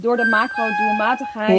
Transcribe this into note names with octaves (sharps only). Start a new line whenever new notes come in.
G6
G#5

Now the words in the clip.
door de macro-doelmatigheid